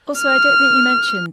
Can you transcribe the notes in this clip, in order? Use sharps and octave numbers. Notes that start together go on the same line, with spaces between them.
F6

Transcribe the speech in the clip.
Also, I don't think you mentioned